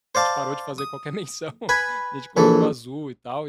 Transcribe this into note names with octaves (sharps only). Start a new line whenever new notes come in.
C5 D5 F5 A5
D#6
B4 G#5 B5
A#1 E3 A4